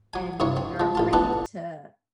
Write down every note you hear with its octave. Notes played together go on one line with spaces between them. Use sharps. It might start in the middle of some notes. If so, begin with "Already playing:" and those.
F#3 G#5
G2 C3 E4 C#5
C4
F3 G#3
A1 F4 A5
B3 C4 D4 E4 A4 B4